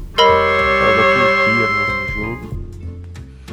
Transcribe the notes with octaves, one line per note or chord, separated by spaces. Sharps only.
G3 A#4 C#5 D#5 B5 C6 E6